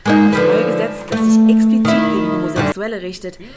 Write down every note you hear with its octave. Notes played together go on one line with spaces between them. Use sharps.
G#3 A#3 D#4
D3 F3 B4
A3
D#3 E4
F#2 D3 G3